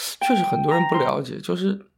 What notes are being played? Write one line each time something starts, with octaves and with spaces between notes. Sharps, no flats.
G5
A#5
C5